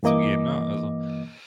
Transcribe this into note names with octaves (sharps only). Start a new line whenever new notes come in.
G2 E3 A#3 D#5 D6